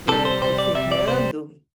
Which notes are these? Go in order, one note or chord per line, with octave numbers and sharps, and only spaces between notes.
C3 G3 A4
C5
C3 G3 C5
D5
C3 G3 E5
D5
C3 G3 C5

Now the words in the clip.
do, do Fernando,